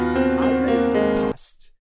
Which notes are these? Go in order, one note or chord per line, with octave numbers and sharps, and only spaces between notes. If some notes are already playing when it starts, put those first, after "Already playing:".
Already playing: D#2 B3 F4 F#4
C4
C4
A#3
G#3